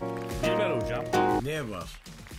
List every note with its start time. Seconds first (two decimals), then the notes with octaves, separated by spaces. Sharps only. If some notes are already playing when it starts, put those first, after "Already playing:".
Already playing: A#2 F#3 A#3 C#4
0.43 A#2 F#3 A#3 D#4
1.13 A#2 G#3 C4 D#4 F#4